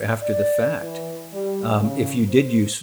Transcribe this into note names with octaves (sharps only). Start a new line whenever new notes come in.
D5
E3
G3
C#3
C5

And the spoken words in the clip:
after the fact. Um, if you did use